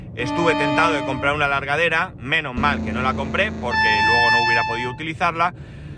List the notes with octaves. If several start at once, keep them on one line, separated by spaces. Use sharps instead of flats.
D4 D#5
E2 A3
A5 A6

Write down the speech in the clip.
Estuve tentado de comprar una largadera, menos mal que no la compré porque luego no hubiera podido utilizarla.